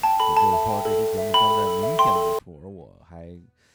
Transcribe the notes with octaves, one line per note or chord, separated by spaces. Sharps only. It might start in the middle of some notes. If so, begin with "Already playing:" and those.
G5 A5
A4 B5
A4 A5
E5
G5
A4
A4
E5
G5 B5
A4
A4
E5
G5 C6
A4